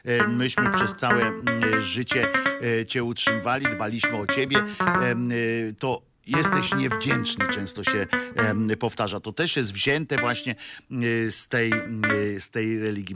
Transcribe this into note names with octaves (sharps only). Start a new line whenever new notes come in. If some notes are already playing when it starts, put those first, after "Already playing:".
G#3
G#3
G3
F#3
G3
G#3
A3
C#4
B3
C4
D4
C#4
C4
C#4
C#4
D4
D4
C#4
G#3
F#3
F3
F#3
E3
G3
F#3
G3
A3
A#3
C4
B3
C4
B3
A#3
D4
D4
D4
C#4